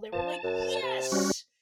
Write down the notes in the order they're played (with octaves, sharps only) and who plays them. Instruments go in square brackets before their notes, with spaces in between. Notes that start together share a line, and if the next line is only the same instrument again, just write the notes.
[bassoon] F3 [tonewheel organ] A5
[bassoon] F#2
C3
[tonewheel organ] G3 C#4 F#4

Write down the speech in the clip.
They were like, "Yes,